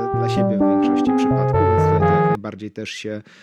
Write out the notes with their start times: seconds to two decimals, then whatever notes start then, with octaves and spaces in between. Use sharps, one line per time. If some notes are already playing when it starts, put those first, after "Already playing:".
Already playing: G4
0.14 A#2
0.36 G3
0.60 D4 G4
0.84 B3
1.07 C4 G#4
1.31 C3
1.53 F#2 A4
1.78 D#3
2.00 F3 G#4